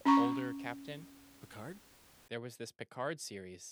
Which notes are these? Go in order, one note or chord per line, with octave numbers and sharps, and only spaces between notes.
C#4 A#5 C#6